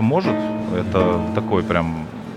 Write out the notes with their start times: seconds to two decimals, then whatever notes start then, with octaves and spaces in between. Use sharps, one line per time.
0.24 A2 A3 D#4 A4
0.99 A2 A3 D#4 A4